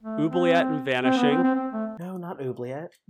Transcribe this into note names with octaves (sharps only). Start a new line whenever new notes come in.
A3
C4
C4
B3
C4
C4
C4
A3